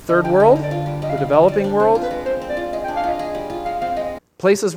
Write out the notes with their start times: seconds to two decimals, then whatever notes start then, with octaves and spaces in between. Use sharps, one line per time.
0.09 D3 D#5
0.25 G3 G5
0.40 D3 D#5
0.56 D3
0.63 D5
0.71 F4
0.86 G3
1.02 G3 D#5
1.10 F5
1.17 G3
1.33 G3 D#5
1.48 G3 D5
1.56 C5
1.64 D4
1.79 C4 C5
1.95 F4
2.03 B4
2.11 G#3
2.25 C4 C5
2.41 C4
2.50 D5
2.57 F4
2.73 G#4 D#5
2.84 G5
2.88 D4
2.96 F5
3.04 F4 D#5
3.19 G#4
3.35 G3
3.50 F4
3.65 G#3 F5
3.81 C4 F5
3.96 G#3 D#5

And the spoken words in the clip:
third world, the developing world, places